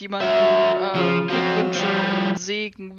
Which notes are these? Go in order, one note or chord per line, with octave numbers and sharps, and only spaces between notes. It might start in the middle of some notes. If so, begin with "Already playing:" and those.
F#3 F#4 E5
C#3 F3
F3 F#3 C4
F3 G3